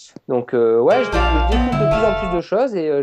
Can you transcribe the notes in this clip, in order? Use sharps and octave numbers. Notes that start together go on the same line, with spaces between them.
G#3 A#3
A#1 F3 D4 F5
B3 C4
D3 E4
F1 A3 F5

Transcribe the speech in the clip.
donc, euh, ouais, je découvre, je découvre de plus en plus de choses et euh,